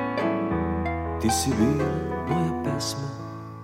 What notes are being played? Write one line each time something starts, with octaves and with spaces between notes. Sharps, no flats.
F#3 G3 G#4 A4 C#5 D5
F5
G5
G2 C3 E3 G3 A3
F#3 B3 C#4 F#4 G4 C5
B3 F4 F#5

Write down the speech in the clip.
Ti si bila moja pesma